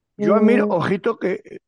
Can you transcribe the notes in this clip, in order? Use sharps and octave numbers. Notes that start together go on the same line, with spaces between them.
G#3